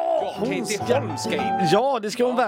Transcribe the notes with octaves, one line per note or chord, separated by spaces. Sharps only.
F#5
E3 G3
A2 F#5
A5
F#3 A3
G5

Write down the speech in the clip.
Ja, hon Katie ska... Holmes ska in. Ja, det ska hon Ja.